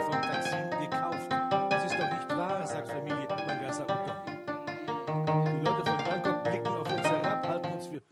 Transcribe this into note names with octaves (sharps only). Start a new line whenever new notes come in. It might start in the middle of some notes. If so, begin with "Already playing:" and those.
Already playing: G3 D#4 A#4
C4
G#5
F3 G5
G#5
F3
D#4
C4
F4
C4
G3
G3 G#5
F4 G#5
G5
C4
D4
G3
A#2
A#2
D4
G3
G#5
F4 G5
D4
G3
G3
F4
D4
F4
A#3
D#3
D#3
F4
A#3
A#3 G5
F5
F3
G5
D4
A#2
A#3
F3 G5
F5
D#4 D#5
C4
F3
F3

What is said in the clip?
von Taksin gekauft. Das ist doch nicht wahr, sagt Familie Mangasa Udom. Die Leute von Bangkok blicken auf uns herab, halten uns für